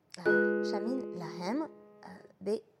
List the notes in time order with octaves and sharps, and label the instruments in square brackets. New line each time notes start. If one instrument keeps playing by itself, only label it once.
[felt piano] G#3 [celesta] F4 [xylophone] B4 F#6